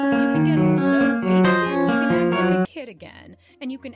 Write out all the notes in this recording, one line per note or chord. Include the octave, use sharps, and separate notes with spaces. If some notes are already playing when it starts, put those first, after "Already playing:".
Already playing: C#4
A#3
D#3
F#3
C#4
A#3
F#3
F3 C5 D#5
C#4
A#3
F3
F#3 A#4 C#5